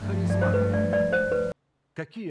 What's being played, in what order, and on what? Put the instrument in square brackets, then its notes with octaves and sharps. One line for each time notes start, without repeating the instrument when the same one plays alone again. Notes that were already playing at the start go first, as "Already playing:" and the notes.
Already playing: [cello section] G2 F3 A3
[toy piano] D5
C5
B4
D5
D5
C5
B4